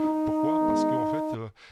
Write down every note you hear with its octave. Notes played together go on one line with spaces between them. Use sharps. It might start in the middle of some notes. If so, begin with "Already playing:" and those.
Already playing: D#4
D#3 G#3 B3